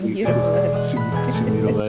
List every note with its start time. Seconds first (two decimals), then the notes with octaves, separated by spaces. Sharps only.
0.25 E1 B2 G#3 D5 G#5
0.53 G#4
0.73 G#3 D#5 F#5
0.96 B5 F#6
1.12 E1 B2 B3 G#5
1.34 A3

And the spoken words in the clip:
Chcimírové. Jako, chci, chci mírové